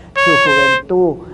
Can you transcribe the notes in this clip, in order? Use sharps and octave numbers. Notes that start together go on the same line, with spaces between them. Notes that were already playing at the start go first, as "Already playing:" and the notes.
C#5
C5